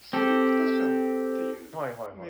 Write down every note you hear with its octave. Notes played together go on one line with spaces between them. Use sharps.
C4 G4 A4